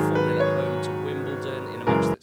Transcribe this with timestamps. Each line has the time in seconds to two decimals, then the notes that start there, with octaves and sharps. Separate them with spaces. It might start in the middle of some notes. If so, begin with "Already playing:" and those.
Already playing: G#2 D#3 F#3 G#4
0.15 B4
0.40 C#5
1.87 F#2 C#3 E3 G#3 A#4